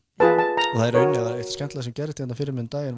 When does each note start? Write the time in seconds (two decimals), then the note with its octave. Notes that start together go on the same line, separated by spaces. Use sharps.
0.20 F4 G#4 B4 A5
0.39 A5
0.57 A#5
0.95 F#4 A#4 C#5